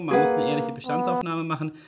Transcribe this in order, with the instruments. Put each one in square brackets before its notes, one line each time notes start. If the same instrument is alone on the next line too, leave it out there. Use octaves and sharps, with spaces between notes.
[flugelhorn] A#3 [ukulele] G#4 B4 F#5
[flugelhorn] B3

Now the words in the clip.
Man muss eine ehrliche Bestandsaufnahme machen,